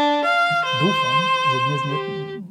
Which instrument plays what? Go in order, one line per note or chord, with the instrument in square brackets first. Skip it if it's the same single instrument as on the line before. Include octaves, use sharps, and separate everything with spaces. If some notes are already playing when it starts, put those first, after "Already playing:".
Already playing: [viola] D4
F5
C5
G4